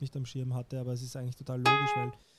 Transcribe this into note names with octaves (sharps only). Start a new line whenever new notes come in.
G#4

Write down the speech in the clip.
nicht am Schirm hatte, aber es ist eigentlich total logisch, weil